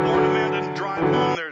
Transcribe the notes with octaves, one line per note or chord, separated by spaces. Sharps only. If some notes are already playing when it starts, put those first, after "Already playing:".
Already playing: D3 E3 F#3
D3 F#3
E3
D3 F#3
B3